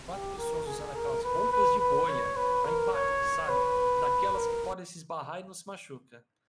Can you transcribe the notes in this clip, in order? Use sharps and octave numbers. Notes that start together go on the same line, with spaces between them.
G4
A#4
G#4
A#4
B4
B4
B4
C#5
B4
A#4
C#5
B4
A#4